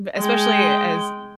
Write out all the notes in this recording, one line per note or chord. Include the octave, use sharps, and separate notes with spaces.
G#3 G5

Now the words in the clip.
especially as